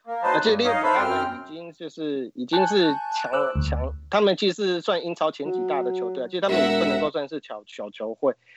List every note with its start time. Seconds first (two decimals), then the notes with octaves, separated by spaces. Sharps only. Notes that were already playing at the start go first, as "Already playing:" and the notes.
0.07 A#3
0.23 F#3 D#4 B4 C5 A5
0.39 G2
0.65 D#4 C#5 D#5 F5
0.84 A4 B4 C5 E5 F5 B5
0.97 F#2 C4 G5 F6
2.53 G#5 A5 C#6 F#6 G6
3.33 C5 D6 E6 F#6
3.56 D2
5.45 F#3
6.48 E1 A#4 E5 F#5